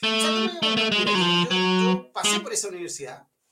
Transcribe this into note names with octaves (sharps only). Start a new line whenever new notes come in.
A3
A3
A3
G#3
G#3
F#3
F3
F#3
G#3